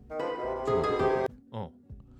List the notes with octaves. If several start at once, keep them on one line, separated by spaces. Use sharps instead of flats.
D#3
F3 B4
B2
C3
C3
C3 G#4
B2 G#4
C3 G4